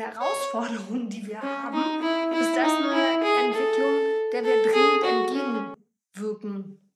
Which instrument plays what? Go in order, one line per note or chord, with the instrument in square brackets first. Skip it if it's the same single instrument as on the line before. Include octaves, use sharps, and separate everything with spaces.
[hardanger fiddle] C#5
C#4
D#4
E4
E4
D#4
E4
G#4
A4
A4
G#4
F#4
C#4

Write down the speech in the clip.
Herausforderungen, die wir haben, ist das eine Entwicklung, der wir dringend entgegenwirken